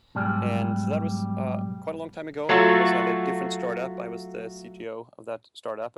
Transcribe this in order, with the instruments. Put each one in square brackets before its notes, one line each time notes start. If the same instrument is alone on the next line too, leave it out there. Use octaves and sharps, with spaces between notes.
[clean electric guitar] B1 G#2 G3
[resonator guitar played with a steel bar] F#3 A3 F4 F#4 A4